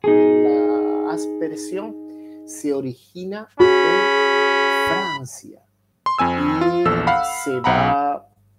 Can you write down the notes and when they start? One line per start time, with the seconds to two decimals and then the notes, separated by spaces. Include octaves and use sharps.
0.04 D#4 G#4
3.60 C#4 F#4 G#4 B5
6.06 C6
6.18 F2 C4 G#5 E6
6.61 F4
6.85 A#1 E2 A4 E6
7.07 F5 F#5 B5
7.64 B1 F#5 A#5 B5